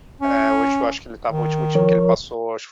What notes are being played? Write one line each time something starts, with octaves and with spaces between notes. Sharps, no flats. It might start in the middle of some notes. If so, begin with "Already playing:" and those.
C#4
D#3
F3 A#4 C#5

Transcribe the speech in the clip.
é, hoje eu acho que ele estava o último time que ele passou, acho que